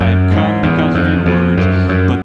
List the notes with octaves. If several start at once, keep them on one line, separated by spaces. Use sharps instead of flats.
F#2
G#2
E2
F2
F2
F#2
F#2